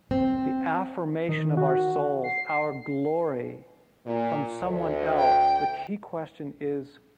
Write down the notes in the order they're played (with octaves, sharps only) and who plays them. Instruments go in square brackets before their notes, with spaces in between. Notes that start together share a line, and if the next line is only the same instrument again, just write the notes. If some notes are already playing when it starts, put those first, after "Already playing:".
[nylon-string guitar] C4
[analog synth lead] D#3
F#4
C7
[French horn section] A#2
D2
[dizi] G5